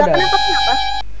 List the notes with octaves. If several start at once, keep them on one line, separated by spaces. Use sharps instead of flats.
G5 G#5